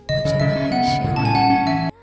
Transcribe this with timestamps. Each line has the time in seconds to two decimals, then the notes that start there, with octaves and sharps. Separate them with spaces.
0.09 C#3 D#5
0.25 C#3
0.40 C#3 E5
0.55 C#4
0.71 B3 F#5
0.87 C#3
1.04 A2
1.16 C#4 A5
1.25 G#5
1.35 C#4 F#5
1.50 C#4
1.66 E3 E5